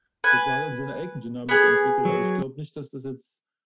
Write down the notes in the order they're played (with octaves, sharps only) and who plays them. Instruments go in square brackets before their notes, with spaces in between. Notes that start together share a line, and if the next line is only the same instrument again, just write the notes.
[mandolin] B4 G#5
B3 G#4
[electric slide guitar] F#3